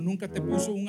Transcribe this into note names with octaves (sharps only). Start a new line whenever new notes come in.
E2
F2 D#3
F#3 A3 C#4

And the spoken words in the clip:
nunca te puso un